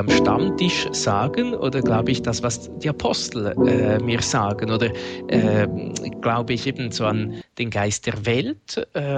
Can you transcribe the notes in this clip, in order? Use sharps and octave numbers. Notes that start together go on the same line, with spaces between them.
D#2 D3 G3 B3 E4
E2 B2 F#3 A#3 D4
F#2 C#3 F#3 B3
A1 A2 F#3 A#3
A#1 A2 F3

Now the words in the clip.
am Stammtisch sagen oder glaube ich das, was die Apostel äh, mir sagen oder glaube ich eben so an den Geist der Welt